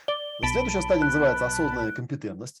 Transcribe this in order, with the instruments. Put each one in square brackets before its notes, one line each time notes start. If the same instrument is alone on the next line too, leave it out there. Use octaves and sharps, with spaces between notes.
[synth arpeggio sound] D5 [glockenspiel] G7
[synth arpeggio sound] B1 A5 B5 [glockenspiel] D7
[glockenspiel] F#6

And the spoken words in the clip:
Следующая стадия называется осознанная компетентность.